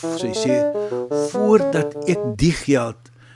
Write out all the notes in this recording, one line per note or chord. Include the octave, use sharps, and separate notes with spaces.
E3
F#3
A3
D4
G#3
B2
D3
B3
C#4
D3
D3
G#3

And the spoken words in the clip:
sy sê voordat ek die geld